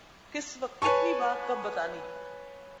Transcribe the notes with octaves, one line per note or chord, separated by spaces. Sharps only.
B4 C#5 G#5 A5 C#6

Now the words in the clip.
کس وقت کتنی بات کب بتانی۔